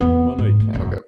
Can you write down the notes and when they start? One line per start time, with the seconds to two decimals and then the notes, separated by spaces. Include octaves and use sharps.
0.01 E2 B3
0.38 G#2
0.60 A3
0.73 E1 F#2